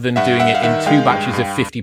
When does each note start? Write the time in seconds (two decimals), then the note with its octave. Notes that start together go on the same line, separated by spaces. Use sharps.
0.16 G2 E5 F#5
0.40 G2 E5 F#5
0.55 F5
0.63 D#3 E5 F#5
0.86 G#3 F5 G5
1.09 G2
1.33 G2